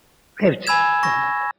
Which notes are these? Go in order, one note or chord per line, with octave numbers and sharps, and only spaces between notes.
G#5 B5 E6 G#6 E7
C#6 A#6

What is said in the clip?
heft.